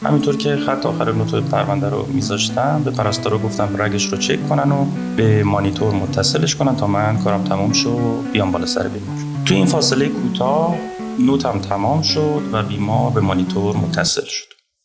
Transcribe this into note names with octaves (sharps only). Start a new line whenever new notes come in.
A3
A3
D4
E3
E3
C#3
C#3
C#2
A2
B3
B2
E4
G3
D4
G3
B3
D3
F#3
B3
D3
E2
B3
C#3
D2
D3
D3
F#3
D3
C#4
C#4
B3
B3
G2
D3
C#3
B3
A3
F#3
A3
F#4
A3
E2
G2
G2
C#4
G3
C#2
C#3
F#3
F#3
E3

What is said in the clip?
همینطور که خط آخر note پرونده رو میذاشتم به پرستارا گفتم رگش رو چک کنن و به مانیتور متصلش کنن تا من کارم تمام شد و بیام بالا سر بیمار. تو این فاصله کوتاه note م تمام شد و بیمار به مانیتور متصل شد.